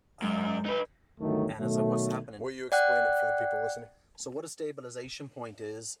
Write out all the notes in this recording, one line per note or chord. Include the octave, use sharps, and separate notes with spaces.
F#2 G#3
D#4 B4
G1 D2 D#3 F#3 A3
B2 D#3 F#3 A3
D5 F#5 G5 F#6